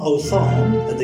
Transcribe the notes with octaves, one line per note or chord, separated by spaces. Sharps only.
E2 B2 A3 F5
A4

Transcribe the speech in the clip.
أوصاهم هذا